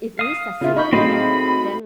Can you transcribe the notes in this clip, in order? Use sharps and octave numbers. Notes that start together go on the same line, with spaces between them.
F5 D#6
C#3 E4 F4
D#4 B5 C#6 G6
A2 F#3 C4 D#4 G#4 F5